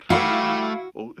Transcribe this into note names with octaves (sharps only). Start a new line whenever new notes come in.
G3 A3 E4 F#4 F5